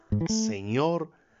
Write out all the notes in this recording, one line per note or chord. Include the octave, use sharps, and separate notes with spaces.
G#2
E3
A3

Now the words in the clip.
Señor,